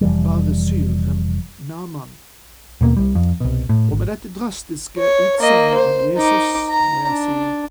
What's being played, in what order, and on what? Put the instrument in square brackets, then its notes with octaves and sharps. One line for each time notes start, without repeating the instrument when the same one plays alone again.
[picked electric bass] F1 E3 G3
D#2 B2 A#3
C2 G3
F2
C2 B2
A2
G#1
[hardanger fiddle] C#5
A#3 D#5
C5
D#4 D6
A#5
D4